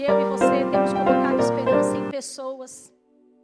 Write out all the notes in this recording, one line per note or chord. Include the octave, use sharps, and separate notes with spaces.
G3 A#4 D5
C4 F4 C5 F5
G3 D5 G5
G5
C4 F4 C5 F5
C5
A#2 A#4 D5
C5
G3 D4 A#4 D5